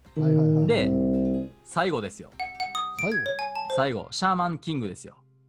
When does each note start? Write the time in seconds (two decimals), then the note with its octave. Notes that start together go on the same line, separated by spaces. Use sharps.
0.17 D#3
0.75 C2
2.40 F#5
2.60 F#5
2.75 D#6
2.99 D7
3.12 G#6
3.26 C#5
3.39 G#5
3.55 A5
3.70 C5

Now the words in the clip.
はいはいはいはい。で、最後ですよ。最後？最後、シャーマンキングですよ。